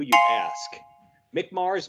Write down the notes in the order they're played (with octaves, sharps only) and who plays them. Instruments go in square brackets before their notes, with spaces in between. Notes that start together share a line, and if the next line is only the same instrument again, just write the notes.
[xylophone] F5 G#5 C6 C7 C#7 F7